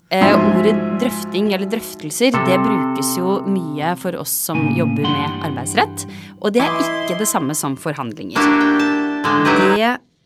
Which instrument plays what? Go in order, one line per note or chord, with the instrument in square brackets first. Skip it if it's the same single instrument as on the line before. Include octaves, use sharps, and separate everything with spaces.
[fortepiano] G#2 F3 F#4 E5 G#5 C6
[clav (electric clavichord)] C3 A4
[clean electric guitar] A2 C#3 A#3 G#5
G2 E3 G3 F#5 C6
[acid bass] E3 [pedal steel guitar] E4 [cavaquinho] D#5 G#5 D6 [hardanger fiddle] C6
[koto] A#3 D4 E4 F#4 G4
G5
A5
D3 G#3 D4
F#3 D#4 E4 G4 B4 A#5